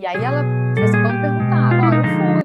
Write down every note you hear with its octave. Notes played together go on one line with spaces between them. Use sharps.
B2 F#3 G#4
A#2 G3 A4
G#4
G4
B2 G#3
F4
E4
D#4
D3 F3 G#3 D#4